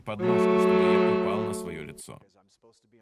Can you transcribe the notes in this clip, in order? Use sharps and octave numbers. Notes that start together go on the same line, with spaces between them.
F#3 A3